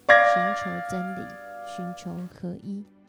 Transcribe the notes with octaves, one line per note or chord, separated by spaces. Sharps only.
D5 F5 D6 G#6 A#6